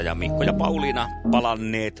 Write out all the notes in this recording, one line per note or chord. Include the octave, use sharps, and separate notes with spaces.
D#3
G3
G#5
A#1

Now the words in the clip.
ja Mikko ja Pauliina palanneet